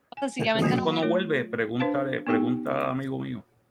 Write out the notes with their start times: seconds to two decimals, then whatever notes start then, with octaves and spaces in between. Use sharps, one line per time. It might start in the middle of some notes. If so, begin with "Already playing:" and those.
0.17 G#5
0.62 F#3 A#3 F#4
1.02 A3 F4 C#5
1.80 D4 B4 C5 F5 A5
2.27 B3 D#4 G4 G5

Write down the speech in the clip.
Sencillamente no no vuelve. Pregúntale, pregunta amigo mío.